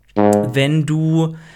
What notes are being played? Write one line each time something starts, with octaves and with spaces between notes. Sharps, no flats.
G#2